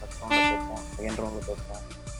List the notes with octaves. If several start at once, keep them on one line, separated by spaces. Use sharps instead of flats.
D4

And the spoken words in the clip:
ஃபஸ்ட் ரவுண்டில் தோப்போம் செகண்ட் ரவுண்டில் தோப்போம்.